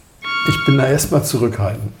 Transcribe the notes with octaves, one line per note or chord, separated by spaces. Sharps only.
C#6 F6